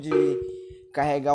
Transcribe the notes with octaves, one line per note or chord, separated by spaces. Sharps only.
F4 F#4 A4 A#4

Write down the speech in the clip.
de carregar